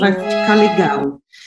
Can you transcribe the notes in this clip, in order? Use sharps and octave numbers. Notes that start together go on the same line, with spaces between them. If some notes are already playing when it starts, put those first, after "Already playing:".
Already playing: F#3
G#3 G#4 E5 G#5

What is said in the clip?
vai ficar legal.